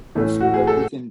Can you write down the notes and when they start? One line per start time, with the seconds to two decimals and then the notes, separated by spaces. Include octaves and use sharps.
0.15 A2 E3 A3 C#4
0.41 F#4
0.54 G#4
0.67 A4